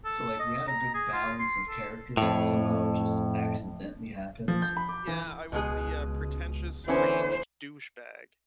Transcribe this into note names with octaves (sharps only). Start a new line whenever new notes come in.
A4
D#5
A#5
G#4
F4
C6
A4
F2 A2
F3
G6
B5
D6
E3
C#2 B2 G#3 G#4
D3 E3 B3 C#4 C5